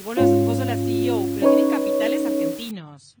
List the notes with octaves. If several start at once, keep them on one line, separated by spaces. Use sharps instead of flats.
G#2 C#4 F4
C#4 D#4 B4 C#5